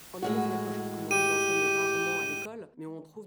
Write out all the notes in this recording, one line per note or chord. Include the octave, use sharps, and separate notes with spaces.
A2 G#3 F#4
G4 D#7